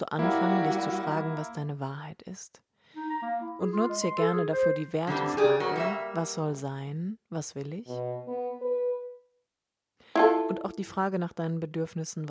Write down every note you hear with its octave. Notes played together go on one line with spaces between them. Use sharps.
G3 A#3 E4 F#4
D#4
A#5
A#3
E4
G#4
F4
G#3
C6
A4
G#4
C5
D3 E3 G3 C4
G4 G#4 D5
F#3 A#4
G3 A#3 E5
B2
B3
B4
E4 F4 A4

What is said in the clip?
du anfangen, dich zu fragen, was deine Wahrheit ist. Und nutze hier gerne dafür die Wertefrage, was soll sein, was will ich? Und auch die Frage nach deinen Bedürfnissen,